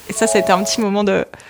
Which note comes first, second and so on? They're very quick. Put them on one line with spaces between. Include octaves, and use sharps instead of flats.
A4 C#6 E5 G#5 C#5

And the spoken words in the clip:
Et ça, ça a été un petit moment de,